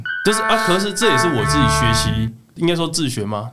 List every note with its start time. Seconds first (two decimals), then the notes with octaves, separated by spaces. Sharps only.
0.05 F#6 G6
0.25 A3
1.01 A3
1.38 D2 A3